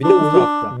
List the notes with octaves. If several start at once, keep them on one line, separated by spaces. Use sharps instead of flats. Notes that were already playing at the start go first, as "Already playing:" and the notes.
D4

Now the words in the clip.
Bir de uzun hafta.